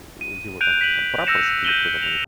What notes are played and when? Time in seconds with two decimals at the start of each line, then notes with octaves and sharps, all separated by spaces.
0.21 D#7
0.61 F#6 G6 D7 D#7 F7
0.81 B6 D#7 F#7
1.27 E6 G6 A#6 C#7 E7
1.65 G6 A#6 D#7 E7 F#7 G7
2.03 F7